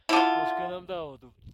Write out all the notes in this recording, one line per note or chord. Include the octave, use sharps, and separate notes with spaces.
D3 E4 F4